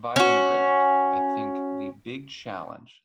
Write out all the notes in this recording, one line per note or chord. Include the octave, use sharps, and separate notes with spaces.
C#4 F#4